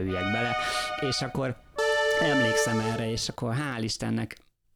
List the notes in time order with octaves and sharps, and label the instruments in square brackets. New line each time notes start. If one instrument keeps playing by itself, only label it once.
[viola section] D#5 F#5
[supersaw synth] A4 [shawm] D5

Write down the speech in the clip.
üljek bele, és akkor emlékszem erre, és akkor hál' Istennek